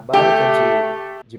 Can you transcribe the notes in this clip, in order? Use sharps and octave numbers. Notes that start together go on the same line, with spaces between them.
A3 G4